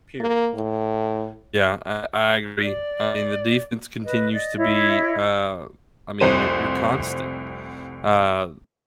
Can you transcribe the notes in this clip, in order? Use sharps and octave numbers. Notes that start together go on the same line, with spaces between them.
A#3
A2
D5
B4 D#5
D5 D#5
E4 C#5 D#5 E5
F1 C2 C5 D#7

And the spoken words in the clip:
Period. Yeah, I, I agree. I mean, the defense continues to be. Uh, I mean, you're you're constant. Uh,